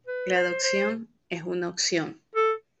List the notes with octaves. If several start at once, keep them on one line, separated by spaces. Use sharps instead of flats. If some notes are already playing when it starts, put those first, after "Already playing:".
B4
C5
C5
A4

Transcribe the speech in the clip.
la adopción es una opción.